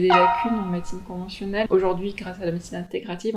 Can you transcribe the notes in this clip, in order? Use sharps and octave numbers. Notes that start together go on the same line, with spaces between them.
F5 A#5 D#6